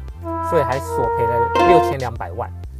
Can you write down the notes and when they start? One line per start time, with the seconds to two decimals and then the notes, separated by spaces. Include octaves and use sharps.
0.24 E4
0.82 A#4
1.55 F4 C5